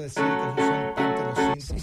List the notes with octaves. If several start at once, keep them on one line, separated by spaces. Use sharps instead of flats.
F#3 A3 C#4 F#4 A4
F#3 A3 C#4 F#4 A4
F#3 A3 C#4 F#4 A4
F#3 A3 C#4 F#4 A4